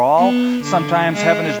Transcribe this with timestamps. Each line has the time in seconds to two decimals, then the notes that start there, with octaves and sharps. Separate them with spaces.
0.18 B3
0.64 D3
1.12 G#3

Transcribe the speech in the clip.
all. Sometimes heaven is